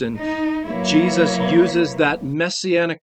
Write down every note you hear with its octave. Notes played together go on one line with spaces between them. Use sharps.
D#4
F#3 A#3 E4 B4 C#5